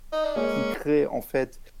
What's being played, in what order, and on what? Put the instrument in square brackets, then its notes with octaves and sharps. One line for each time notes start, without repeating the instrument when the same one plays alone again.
[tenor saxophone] D#4
D4
[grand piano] G#3 A#3 [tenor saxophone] C#4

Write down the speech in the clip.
qui crée en fait